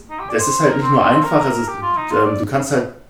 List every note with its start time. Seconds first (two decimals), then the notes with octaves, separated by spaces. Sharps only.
0.10 D#4
0.19 G4
0.30 D5
0.39 C5
0.67 A#4
0.82 C4
0.97 C4
1.10 C4
1.25 A#4
1.39 A#4
1.53 A#4
1.68 G4
1.82 F4
1.97 D#4
2.10 F4
2.25 D5